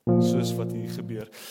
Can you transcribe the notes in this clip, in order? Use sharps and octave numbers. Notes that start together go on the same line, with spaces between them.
A#2 F3